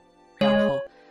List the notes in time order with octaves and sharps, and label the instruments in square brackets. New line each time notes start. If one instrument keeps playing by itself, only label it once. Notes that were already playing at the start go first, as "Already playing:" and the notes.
[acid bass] G#3 [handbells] C#5